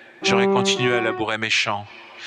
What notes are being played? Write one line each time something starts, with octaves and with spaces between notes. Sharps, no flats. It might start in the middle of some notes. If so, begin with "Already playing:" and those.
G3
F#4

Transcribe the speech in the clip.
j'aurais continué à labourer mes champs.